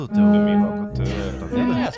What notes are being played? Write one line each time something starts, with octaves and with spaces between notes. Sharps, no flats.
G#3
C2
B3